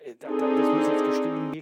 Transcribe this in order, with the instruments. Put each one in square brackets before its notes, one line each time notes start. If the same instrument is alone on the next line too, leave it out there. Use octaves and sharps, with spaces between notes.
[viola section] C4 D4 D#4 G#4 A4